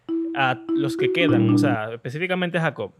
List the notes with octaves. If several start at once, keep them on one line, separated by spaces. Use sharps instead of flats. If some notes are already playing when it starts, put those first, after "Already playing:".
E4
E4
F#4
D4
A#2 G3 E4
D4